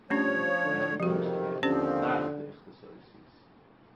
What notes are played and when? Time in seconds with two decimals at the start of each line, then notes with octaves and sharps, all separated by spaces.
0.10 F3 G3 A3 C#4 D4 C#5
0.64 D3
1.00 F2 C3 D#3 F3 F#4
1.63 D#2 D3 F3 C4 C#4 G4 C5